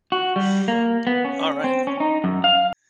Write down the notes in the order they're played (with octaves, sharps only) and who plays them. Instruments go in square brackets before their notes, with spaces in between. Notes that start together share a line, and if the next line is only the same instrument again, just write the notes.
[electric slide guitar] F#4
G3
A#3
B3
C#4
C4
C#4
D#4
F#2
F5